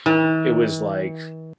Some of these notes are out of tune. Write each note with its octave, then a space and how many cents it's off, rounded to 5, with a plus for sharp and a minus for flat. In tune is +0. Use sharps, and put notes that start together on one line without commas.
E3 -45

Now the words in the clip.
it was like